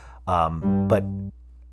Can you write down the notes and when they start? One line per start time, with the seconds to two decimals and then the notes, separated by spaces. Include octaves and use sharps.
0.62 G2 G3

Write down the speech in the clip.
Um, but